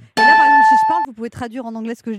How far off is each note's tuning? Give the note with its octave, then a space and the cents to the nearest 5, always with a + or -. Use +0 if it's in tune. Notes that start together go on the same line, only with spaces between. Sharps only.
A5 -10